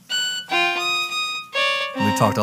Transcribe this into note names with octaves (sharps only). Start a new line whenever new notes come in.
F#6
F4 G5
D#6
D#6
C#5 D5
C4 A#5